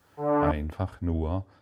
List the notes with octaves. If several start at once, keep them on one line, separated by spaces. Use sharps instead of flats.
D3